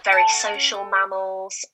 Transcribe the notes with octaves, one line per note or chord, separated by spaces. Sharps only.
A3 A5
F#4
A5
C#4
A3